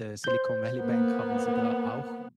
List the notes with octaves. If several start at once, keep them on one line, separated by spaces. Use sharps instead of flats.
C5 G6
A#3 B3